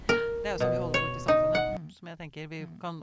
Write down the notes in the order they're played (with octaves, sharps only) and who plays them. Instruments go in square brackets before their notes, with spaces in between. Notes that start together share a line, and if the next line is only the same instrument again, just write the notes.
[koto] A#4
B2
C#5
D#4
F#5